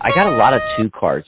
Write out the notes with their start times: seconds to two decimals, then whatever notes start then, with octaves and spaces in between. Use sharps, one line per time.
0.10 C#5
0.25 D#5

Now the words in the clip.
I got a lot of two cards.